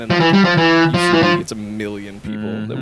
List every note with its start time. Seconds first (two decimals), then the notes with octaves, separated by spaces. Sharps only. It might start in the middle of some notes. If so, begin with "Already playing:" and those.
0.10 F3
0.20 E3
0.33 G3
0.45 F3
0.57 E3
0.94 F3
1.13 E3
1.23 F3